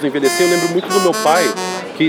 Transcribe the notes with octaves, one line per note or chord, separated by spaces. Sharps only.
F4
F#4
A3
A#3
A3
F#3